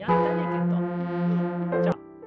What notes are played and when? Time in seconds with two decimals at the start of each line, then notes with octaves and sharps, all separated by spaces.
0.08 F3 G#4 B4
1.72 A4 C5